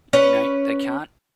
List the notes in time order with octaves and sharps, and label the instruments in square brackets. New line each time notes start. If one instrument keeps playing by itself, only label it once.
[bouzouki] C#4 B4